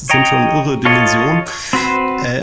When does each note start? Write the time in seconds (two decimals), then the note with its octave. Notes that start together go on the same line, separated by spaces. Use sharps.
0.09 C#5 D#5 G5 A#5
0.85 F4 A4 C#5 D#5
1.73 C4 F#4 B4 C5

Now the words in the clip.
sind schon irre Dimensionen. Äh,